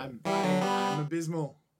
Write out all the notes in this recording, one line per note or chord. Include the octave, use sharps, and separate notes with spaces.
E3 G3
D3 F#3
G3 B3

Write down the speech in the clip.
I'm I I'm abysmal